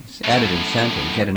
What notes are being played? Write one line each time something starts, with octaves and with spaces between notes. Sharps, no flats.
F#2 A2